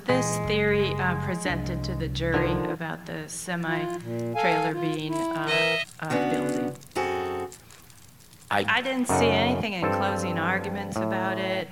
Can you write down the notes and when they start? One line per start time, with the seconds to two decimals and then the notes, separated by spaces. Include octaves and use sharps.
0.09 A#2 E3 G#3
0.45 F#1
1.45 C2 D4
2.34 D3 D#3 F3
3.68 F4
4.01 A#2
4.35 A4 F5 G#5
4.73 F4
5.08 E4
5.47 E3 A#4 D#5 E5
6.10 B3 C#4 D4 F#4
6.96 F#2 C4 F#4 G#4 A4
9.09 F#2 C#3 D#4 A4 D5 F#5
9.83 G2 C4 A4
10.96 A2